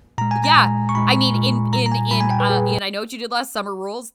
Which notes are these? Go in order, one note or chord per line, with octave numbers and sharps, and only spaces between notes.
A#2 G#3 A#5
G#5
A#5
A#2 G#3
C#6
A#2 G#3 B5
A#2 G#3
A#2 G3 A#5
A#5
G#5
A#2 G3 B5
G#5
G5
B4
A#2 G3 G#4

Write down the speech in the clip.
Yeah. I mean, in in in uh in I know what you did last summer rules.